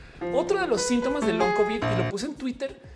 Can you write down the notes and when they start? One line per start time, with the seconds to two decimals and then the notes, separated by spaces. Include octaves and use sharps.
0.21 F3
0.77 B4
1.02 B4
1.22 A3
1.40 G#4
1.82 A#1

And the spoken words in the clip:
Otro de los síntomas del long COVID y lo puse en Twitter